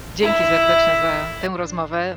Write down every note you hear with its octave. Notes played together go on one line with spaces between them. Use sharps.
E4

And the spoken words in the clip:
Dzięki serdeczne za tę rozmowę.